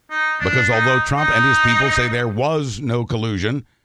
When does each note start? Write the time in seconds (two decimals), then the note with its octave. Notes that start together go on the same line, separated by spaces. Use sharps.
0.10 D#4
0.40 D4
0.71 D#4
1.16 D#4